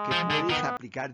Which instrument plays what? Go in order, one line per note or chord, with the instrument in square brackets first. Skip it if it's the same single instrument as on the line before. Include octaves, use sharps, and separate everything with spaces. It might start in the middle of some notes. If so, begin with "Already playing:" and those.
Already playing: [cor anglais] G#3
[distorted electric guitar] F3
D3
[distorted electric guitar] D#3 [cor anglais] B3